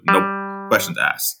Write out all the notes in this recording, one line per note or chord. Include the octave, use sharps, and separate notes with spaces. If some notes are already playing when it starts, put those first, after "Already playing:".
G3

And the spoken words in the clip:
Nope question to ask.